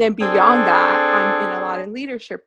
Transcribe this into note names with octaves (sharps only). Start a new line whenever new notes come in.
C4 D4 G#4 A4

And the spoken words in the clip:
then beyond that i'm in a lot of leadership